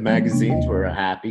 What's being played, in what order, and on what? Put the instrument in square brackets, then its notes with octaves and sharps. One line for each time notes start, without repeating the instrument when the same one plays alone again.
[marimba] E3 F3 G#3 A#3 B3 C#5
C3 A#3 D4
D#2 D#5 G5